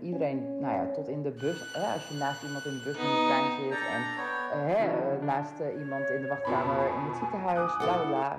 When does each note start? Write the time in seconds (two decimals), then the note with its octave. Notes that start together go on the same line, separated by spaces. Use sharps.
0.13 C#4
1.40 F#6
2.96 B3 D#4
3.71 D4 A4 G5 A#5
4.17 B3 C#5
4.79 C#3 E3 F#3 D4 E4 F#4
4.97 D3
5.22 D4
5.70 C#5
6.45 F2 B2 G#5 B5
7.56 D6 D#6 F#6
7.80 E4 A4 F#5